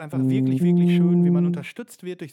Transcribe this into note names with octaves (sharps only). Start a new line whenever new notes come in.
C3
F3